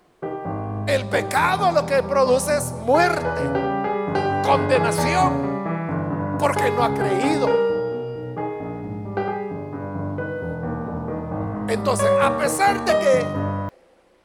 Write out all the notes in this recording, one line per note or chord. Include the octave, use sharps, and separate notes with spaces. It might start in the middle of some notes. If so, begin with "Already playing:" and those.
D#3 G4
G#1
G#2
G3
D#3 G4
E1
E2
G3
G3
E2
B2
E2
E3 G#4
E2
B4
C#3
G4
G3
G3 G#4
G1
G4
G2
G#4
G1
E3 G#4
E2
C#3
G3
E3
G1
G2
G1
G3 G#4
C#2 G#4
C#3 G4
C#2 G#4
G3 A#4
B1
B2
B1
D#3 G#4
A#1
G#2
G3
G4
G3 G#4
G1
G2
G1
D#3 B4
E1
D#2
E1
D#3
G#1
G#2
G3
G3 C#5
D#2
D#3
D#2
G3 D#5
G1
G2